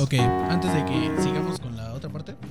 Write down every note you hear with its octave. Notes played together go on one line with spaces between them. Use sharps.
F#2 F#4
F#2
F#2
D#3
F#3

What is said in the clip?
Ok, antes de que sigamos con la otra parte,